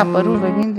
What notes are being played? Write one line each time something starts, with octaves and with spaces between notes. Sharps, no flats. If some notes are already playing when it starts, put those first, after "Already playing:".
Already playing: F3
G#3 C#4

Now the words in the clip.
apărut venind